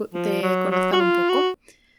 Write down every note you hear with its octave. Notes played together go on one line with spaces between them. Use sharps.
F3
F#3
F#3
F#4
F4
F#4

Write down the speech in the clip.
te, conozcan un poco.